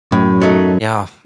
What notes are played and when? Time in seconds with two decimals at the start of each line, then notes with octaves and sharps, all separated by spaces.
0.12 F#2 A2
0.41 F#3 A3 D#4